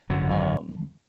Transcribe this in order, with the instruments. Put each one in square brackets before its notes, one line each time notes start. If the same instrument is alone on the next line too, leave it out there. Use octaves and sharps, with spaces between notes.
[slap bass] G#1 F#2 D3 F#3
D#3 F#3